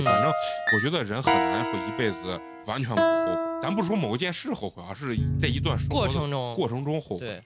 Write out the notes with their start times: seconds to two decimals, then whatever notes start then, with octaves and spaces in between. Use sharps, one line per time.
0.06 D#5 F5 D#6
0.67 A6 A#6
1.27 E4 A#4 F5 F#5 A#5 B5
2.97 E4
5.17 A1 F2 C#3 A#3